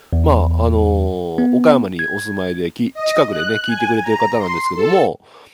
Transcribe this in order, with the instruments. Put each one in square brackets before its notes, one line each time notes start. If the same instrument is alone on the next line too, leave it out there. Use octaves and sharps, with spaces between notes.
[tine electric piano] E2
B3
G#6
[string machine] D#5
F#6
G#5
A#5
C6
A4